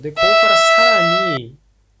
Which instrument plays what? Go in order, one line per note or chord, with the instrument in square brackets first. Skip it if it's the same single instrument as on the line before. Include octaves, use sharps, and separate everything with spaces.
[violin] E5